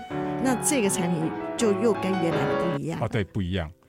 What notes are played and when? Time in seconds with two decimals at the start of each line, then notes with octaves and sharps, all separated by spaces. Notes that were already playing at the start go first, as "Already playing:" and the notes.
Already playing: F#5
0.10 D2 D3 F#3
0.47 C#2 C#3 F#3 G#5
0.66 G#5
0.84 C#2 B2 F#3 A5
0.96 F#5
1.03 G#5
1.21 G#2 E3 G#3
1.40 E5
1.58 A2 F#3 E5
1.94 A2 F#3 G#5
2.13 F#5
2.31 C#2 C#3 E3 G#3 D5
2.50 C#5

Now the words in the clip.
那这个产品就又跟原来的不一样哦，对，不一样。